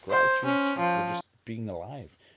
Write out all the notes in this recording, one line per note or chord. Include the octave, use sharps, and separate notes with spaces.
C5
C#4
F3